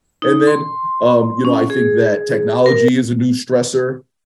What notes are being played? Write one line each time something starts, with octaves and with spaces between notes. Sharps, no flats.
D#4
C6
C#4
G#4
A#4